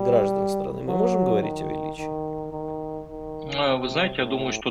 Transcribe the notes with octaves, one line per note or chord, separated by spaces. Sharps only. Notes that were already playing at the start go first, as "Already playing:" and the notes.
Already playing: G3
F#3
D#3
D#3
D#3
D#3
C3
A2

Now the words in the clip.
граждан страны, мы можем говорить о величии? А, вы знаете, я думаю, что